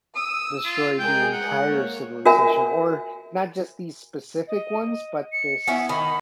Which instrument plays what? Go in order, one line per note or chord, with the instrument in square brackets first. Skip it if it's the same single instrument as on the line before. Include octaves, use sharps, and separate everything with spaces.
[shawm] D#6 [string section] E6
[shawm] F4
[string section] G#3 G#4 A#4 [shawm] G5
[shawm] F#5
[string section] A#3 C#5
[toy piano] F#4 A#4 E5 G#5
[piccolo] D#5
C#7
[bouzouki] B3 C#4 E4
[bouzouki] D#3 G#5 [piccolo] B5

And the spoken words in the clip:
destroyed the entire civilization, or not just these specific ones, but this